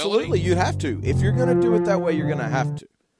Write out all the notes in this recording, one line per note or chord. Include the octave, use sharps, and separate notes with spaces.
G1
F1
F3
D3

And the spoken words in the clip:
Absolutely, you'd have to. If you're going to do it that way, you're going to have to.